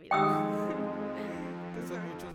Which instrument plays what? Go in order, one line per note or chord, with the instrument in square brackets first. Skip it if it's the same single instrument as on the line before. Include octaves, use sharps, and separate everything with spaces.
[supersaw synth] F2 [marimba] D#3 D#4 G4 [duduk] G#3 [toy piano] G5 D#6 E6